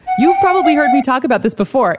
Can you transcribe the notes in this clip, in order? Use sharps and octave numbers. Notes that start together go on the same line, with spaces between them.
F#5
F#5
G5
G5
F#5
F#5
F5
F#5